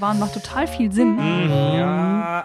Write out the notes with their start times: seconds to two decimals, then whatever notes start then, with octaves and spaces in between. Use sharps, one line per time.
0.06 C#3
0.45 D#2
0.98 E4
1.16 G#3
1.46 A2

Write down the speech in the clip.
Wahn macht total viel Sinn. Mhm. Ja,